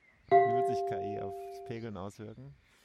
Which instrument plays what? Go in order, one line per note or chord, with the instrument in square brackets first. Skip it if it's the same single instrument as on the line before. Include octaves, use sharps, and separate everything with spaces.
[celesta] G4 F5